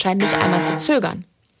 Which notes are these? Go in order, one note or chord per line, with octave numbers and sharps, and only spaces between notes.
D#3 E3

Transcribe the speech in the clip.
scheint nicht einmal zu zögern.